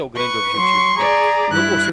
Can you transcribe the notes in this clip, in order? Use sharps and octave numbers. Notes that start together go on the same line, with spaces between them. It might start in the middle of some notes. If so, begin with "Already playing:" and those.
B4 C#6
F#3 C6
G#4 D5 A#5
G2 E4 F#6